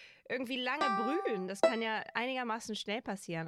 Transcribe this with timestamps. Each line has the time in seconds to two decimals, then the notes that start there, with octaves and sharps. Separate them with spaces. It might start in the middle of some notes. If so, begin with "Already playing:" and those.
0.81 G4
1.63 E5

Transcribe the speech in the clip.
irgendwie lange brühen. Das kann ja einigermaßen schnell passieren.